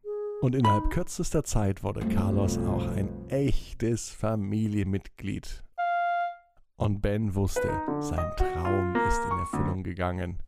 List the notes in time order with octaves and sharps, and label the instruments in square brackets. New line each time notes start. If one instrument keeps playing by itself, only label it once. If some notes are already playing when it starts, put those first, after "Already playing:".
[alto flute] G#4
[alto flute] D#4 [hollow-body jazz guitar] B5
[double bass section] B1 F2 B2 [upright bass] G3 A3
[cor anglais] F5
[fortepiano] B4
D#4
D3
D#5
F#4
F4
A#3
C#6
D2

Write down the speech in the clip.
Und innerhalb kürzester Zeit wurde Carlos auch ein echtes Familienmitglied. Und Ben wusste, sein Traum ist in Erfüllung gegangen.